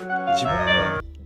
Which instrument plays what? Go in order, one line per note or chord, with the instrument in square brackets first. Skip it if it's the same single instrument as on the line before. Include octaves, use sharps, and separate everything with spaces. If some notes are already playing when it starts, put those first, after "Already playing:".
Already playing: [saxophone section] F#3
C#4 F#5
F5
F#2 E5
D#5
D5
D#3